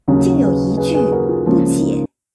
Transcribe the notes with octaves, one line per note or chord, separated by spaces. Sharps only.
D#2 C#3 F#3 C#4 D#4
G#4 B4
G#4 B4
G#4 B4
F#4 A#4
F4 G#4
C#2 C#3 F3 A#3 C#4 F4
C#4
D#4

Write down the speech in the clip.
竟有一句不解，